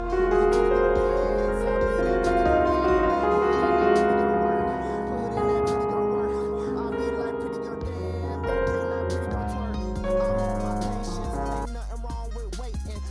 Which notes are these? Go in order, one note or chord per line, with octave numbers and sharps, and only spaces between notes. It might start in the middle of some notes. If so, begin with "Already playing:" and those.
Already playing: D#2 F4
F#4
G#3
F#4
G#4
C#3
A#4
D#2 C5
C5
D#2
C#5
G#3
C5
C2 A#4
A#4
C5
F#3
A#4
C3 F4
F#4
C2 F4
D#4
C2
F4
F#3
F#4
D#4
C#2 F4
G#4
F3
F#4
C3
F4
G#3 F#4
C#2
F3
C2
G#3
A#2
C2 G#4
C2
G#3
C#2
D#3
C3
C#2 A#4
C#2
D#3
F2
F#3
C#3
A#4
F2 C5
F2
F#3
G#2
G#2
F#3
F#3 C#5
G#2
G#2
D#2
F3
C#3